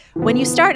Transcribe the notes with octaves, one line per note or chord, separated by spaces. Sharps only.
D3 E3 F3 B3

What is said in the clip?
when you start.